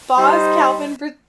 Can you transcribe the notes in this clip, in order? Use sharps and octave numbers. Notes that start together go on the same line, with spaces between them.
G3 D#4 C5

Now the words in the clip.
boss, Calvin, re-